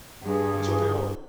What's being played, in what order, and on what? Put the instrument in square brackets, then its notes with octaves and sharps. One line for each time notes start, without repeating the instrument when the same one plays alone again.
[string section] G2 [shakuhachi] G#4